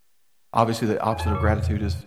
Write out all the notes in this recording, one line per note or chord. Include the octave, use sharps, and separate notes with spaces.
E2
F2
C#3
A#2